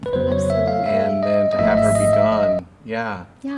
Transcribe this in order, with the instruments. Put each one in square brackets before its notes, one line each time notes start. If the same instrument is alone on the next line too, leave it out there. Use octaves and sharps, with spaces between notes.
[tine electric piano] B4
F2 C#3 F#3 B3 C5
C#5
E5
F5
E5
D#5
D#5
G#1 G#2 F3 A3 E5
D#5
E5
D#5
E5
D#5